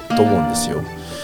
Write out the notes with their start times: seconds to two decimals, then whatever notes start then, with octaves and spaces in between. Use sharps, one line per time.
0.10 A#3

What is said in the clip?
と思うんですよ